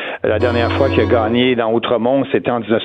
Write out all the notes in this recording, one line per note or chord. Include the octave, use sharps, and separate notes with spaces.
F#2
E4 F#4 A#4 C#5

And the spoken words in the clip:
la dernière fois qu'il a gagné dans Outremont, c'était en